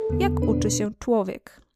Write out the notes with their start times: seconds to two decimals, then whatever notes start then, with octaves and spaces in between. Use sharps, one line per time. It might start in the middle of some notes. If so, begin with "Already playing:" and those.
Already playing: A4
0.09 E2 D3 B3
0.42 B2 B3 D4 B4